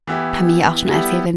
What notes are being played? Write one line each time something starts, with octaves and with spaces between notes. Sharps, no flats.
E3 B3 E4 G4
G3 B3 E4 G4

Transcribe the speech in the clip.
haben mir hier auch schon erzählt, wenn